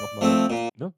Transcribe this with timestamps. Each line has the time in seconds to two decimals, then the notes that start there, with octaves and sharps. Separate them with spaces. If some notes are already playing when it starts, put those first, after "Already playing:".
Already playing: D5
0.21 F3 A3 C4
0.50 A#2